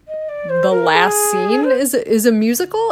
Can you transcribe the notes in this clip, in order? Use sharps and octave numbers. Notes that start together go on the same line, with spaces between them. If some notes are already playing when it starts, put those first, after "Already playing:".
D#5
D5
C5
A#4
A#4
G#4
C5